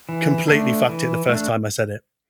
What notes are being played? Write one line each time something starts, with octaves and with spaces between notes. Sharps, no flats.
E3
A3 D4
E3
A3 D4